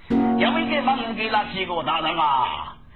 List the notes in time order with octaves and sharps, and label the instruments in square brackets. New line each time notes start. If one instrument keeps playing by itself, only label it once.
[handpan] A#3 C#4 E4 F#4 A#4